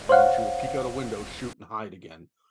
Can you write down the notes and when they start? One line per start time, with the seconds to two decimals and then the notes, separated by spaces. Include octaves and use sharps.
0.09 C5 C#5 F5 F#5